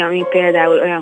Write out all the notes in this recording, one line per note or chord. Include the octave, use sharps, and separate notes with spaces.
C5 C#5 D#5 F5